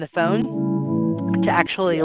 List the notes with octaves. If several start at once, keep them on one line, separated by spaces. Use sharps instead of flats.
D3 A3 E4
C#3 G3 C#4 E4
A2 E3 A3 E4
A2 F#3 C#4 E4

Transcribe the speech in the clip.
the phone to actually yeah.